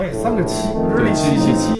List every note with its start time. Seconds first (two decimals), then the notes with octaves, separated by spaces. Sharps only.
0.10 A#1 A2 A3
0.72 F2 D#3 A3
1.34 A1 A2 F3 C4 D#4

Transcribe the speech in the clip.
哎，三个七，日对，历七七七。